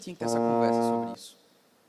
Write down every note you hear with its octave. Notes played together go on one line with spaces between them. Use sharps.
A#2